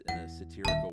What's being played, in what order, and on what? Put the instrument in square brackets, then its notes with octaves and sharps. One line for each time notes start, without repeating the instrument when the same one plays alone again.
[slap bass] E2 [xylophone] F#5
[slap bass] D#1 D#2 [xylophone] E5 A5